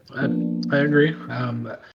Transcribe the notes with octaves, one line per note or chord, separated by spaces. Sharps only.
F3 A#3 B3 D4